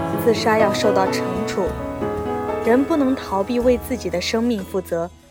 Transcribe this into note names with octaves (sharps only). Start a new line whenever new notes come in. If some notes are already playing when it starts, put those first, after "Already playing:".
Already playing: G#2 E3 C#4 E4
G#2
A3
B2 D#4 D#5
B3 C#4 B4
B2 A4
A3
B2
C#4
G#2 G#4
B3 G#4
D#4 A4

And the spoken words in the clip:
自杀要受到惩处。人不能逃避为自己的生命负责，